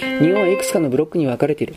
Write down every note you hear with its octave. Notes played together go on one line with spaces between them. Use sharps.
C4
C5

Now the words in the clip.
日本はいくつかのブロックに分かれている。